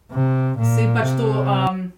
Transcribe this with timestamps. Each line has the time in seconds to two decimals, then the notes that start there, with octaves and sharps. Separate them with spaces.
0.12 C3
0.58 A#2
1.04 C3